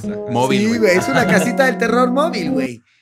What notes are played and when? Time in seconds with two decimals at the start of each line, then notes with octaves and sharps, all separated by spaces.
0.04 G#3
0.75 E4
0.99 F5
1.22 F#3
1.87 B3
2.46 C4